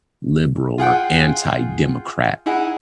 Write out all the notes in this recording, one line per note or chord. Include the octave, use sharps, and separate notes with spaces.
F4 G#4 F#5 G5
D#4 E4 G#4 F#5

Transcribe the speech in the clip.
liberal or anti democrat.